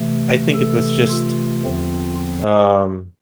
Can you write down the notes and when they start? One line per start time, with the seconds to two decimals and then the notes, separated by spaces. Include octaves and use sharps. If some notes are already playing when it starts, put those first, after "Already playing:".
Already playing: C3 E3 A3
0.54 A4
1.09 F4
1.63 E2 D3 F3 C4